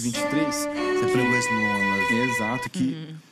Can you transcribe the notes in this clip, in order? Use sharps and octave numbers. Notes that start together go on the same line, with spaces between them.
D4
F#4
B4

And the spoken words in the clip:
23. Você que- pregou isso no One Love. Exato, que,